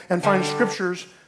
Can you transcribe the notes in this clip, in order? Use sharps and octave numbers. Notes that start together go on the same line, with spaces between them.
D3 G3 D4